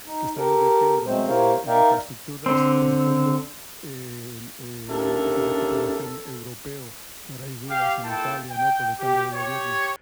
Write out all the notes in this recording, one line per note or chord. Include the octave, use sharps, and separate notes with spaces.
D#4
G4 A4 A#4
B2 F#3 G#3 A3 C4 C5
E4 G4 A#4 C5 C#5 F5
D#4 A#4 D5 E5 F5 G5
D3 C4
D#2 C#4 D4 G4 A4 A#4 E5
G4 F5
A#3 E4 F4 A4 G5 A5
G5
G4
G4 C#5